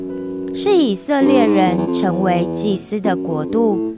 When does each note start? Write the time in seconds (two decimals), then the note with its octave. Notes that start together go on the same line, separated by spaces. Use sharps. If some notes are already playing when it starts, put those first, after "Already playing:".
Already playing: F#2
1.20 F#2
1.25 G2
1.46 G#2
1.66 E2
1.78 E2
1.87 F2
2.07 E2
3.04 F2
3.09 F#2
3.29 F2
3.49 G2
3.70 A2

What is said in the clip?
是以色列人成为祭司的国度